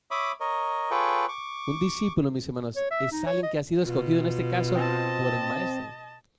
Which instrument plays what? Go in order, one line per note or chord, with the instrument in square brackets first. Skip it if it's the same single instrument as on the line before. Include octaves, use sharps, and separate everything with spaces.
[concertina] C#5 E5 B5 D6 D#6
A#4 C#5 D#5
F4 G#4 A4 B4 C#5 G5
C#6 D6
[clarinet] C#5
E5
D#4
C#5
D#5
[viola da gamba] B2 [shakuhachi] F4
[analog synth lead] C4 [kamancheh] D#5 A5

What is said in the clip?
Un discípulo, mis hermanos, es alguien que ha sido escogido en este caso por el maestro.